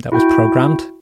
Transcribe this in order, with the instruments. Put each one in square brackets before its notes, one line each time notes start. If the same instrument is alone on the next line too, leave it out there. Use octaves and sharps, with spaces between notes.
[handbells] E4 F#4 G5 G6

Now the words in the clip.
that was programmed